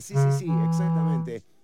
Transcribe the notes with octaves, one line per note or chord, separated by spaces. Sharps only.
C#3
E3